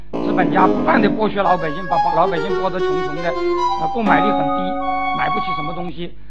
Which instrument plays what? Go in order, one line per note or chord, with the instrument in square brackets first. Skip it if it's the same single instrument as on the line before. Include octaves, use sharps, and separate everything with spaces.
[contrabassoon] A#1
D1
G#2
E1
G1
[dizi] C#5
C#5
G#5
A5
G4
A#4
F#4
F#4
C5
F4
B5
G5
[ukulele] C#4 G#5 [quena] F#5 [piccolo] D#6
[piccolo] C#6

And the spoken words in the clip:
资本家不断的剥削老百姓，把把老百姓剥得穷穷的，呃，购买力很低，买不起什么东西。